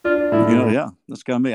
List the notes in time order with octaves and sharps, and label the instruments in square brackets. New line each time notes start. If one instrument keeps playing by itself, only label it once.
[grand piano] D4 [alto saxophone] F4
[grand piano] A2 [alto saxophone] E4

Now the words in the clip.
you know, yeah, that's kind of me.